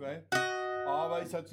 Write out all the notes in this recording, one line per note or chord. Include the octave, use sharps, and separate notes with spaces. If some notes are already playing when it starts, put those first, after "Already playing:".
F#4 D#5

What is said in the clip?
Gell? Aber es ist halt